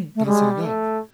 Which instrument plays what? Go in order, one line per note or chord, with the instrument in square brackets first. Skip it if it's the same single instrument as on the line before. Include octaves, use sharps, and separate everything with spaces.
[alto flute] A3
[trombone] G3 [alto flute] G#3
[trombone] A3